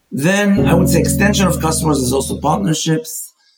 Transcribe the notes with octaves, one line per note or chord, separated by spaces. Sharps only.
D#2 C#3 F#3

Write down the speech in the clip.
Then i would say extension of customers is also partnerships